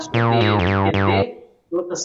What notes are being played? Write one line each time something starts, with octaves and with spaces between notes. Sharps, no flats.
A#2
G#2
F2
G2
G2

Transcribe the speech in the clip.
sobre ele, entender o que outras